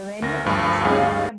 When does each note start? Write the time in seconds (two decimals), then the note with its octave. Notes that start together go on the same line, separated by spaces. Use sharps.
0.22 D2 A#4 A#6
0.45 D2 G2 F3
0.85 G3 C#4 D#4 G#4 F5
1.00 F5 A6